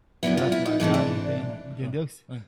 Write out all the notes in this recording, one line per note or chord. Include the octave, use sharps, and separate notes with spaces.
F#2 D3 F#3 B3 E4
F4
E4
D#4
G#2 E3 A3 C4 D#4
D4